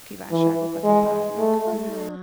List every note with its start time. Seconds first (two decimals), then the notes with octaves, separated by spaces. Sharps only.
0.31 E3
0.84 G#3
1.38 A3